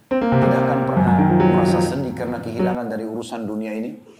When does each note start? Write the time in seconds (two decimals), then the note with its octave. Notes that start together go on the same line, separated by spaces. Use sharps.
0.11 C4
0.21 A#3
0.32 C3
0.42 C3
0.97 F#2
1.07 F#2
1.18 D#3
1.29 F3
1.40 F#3
1.54 F3
1.68 F3
2.59 F#3